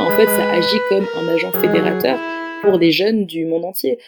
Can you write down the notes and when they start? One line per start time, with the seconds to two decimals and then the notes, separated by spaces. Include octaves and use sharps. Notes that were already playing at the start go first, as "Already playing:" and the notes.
Already playing: B4
0.09 G#3
0.27 G#3
1.00 A#4
1.54 F#3 G#4
1.64 G#3
1.74 F#3
2.09 E4
2.63 G#3